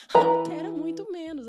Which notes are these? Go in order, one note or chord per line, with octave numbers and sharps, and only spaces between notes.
E3 B4 A#5